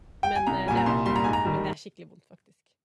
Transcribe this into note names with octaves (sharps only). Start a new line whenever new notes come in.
G5
G#5
C2 A#5
A#2 G3 G#5
A#5
C2 C6
A#2 G3 C6
A#5
G#2 G#5
A#5
D#3 G3